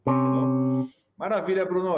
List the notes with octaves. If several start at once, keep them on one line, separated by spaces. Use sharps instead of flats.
C3 C#4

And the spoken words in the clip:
Entendeu? Maravilha, Bruno.